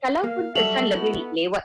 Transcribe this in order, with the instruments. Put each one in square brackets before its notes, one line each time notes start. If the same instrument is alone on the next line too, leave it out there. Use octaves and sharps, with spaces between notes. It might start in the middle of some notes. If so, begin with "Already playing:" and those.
[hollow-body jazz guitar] A#3 [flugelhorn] F5
[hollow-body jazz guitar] F#3 G3 F#4 [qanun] A4 [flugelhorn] E5 [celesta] F7 F#7
[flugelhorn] B3 [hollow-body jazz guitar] D#4 E4 F#4